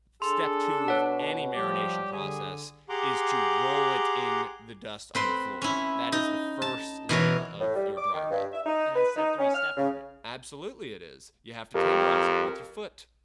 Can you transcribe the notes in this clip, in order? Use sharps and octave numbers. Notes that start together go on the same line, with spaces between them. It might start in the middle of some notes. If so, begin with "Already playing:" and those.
D4 G#4 A4 C6
B2 C#5 F#5
F3 G3 G4
D3 G#4
G4 G#4 F#5 A#5 C6 D6
C4 B4 C6
C#4 E4
D#4
A5
B2 E3 A#4 C#5
A2
G3
D6
D#3
G2
E5
D#4
B4
D#4
C#4
F6
C#3
F2 G4 A#4